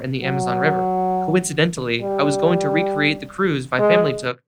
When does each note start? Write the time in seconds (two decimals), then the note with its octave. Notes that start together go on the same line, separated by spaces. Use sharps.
0.23 F#3
2.02 G3
3.79 G#3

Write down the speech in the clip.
in the Amazon River. Coincidentally, I was going to recreate the cruise my family took